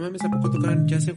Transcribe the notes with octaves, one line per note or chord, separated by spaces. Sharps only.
G#3
C3
A#2
D4
D#3